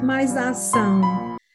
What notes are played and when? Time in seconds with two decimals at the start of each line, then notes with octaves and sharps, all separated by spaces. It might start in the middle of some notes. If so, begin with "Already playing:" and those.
Already playing: A#1
0.30 G3
0.73 A#1 C6
1.03 B5
1.17 A#2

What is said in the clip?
mais ação,